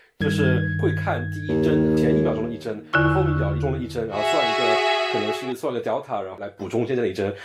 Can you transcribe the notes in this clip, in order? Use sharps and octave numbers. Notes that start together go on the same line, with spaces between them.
G2 D#3 G#6
D#2
E2 D3 E4 F4 C#6
F#4 G#4 E5